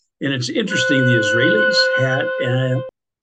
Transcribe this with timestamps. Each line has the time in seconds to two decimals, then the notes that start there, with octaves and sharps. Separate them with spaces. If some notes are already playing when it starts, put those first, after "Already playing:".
0.70 C5 F#6